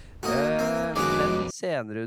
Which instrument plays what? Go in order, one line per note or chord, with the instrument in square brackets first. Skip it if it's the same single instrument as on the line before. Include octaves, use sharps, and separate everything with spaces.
[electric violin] A#3 [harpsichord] F#4 D#5
[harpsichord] C4
[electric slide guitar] F2 B3 C#4 [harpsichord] G#3 F#4 [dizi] D6